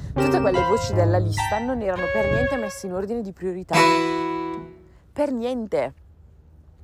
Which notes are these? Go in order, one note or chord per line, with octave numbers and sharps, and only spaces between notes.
C#3 C4 G4 A#4 E7
C5 F5 B5
G#2
G5 A5 A#5 B6
C#5
E3 E4 F#4 B4